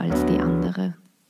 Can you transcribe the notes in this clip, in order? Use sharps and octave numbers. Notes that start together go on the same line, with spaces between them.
D2 D3 F#3 B3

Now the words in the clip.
als die andere.